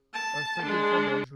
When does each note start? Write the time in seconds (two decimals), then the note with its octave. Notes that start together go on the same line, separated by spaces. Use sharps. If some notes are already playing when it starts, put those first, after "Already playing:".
0.14 A5
0.62 G#3 D4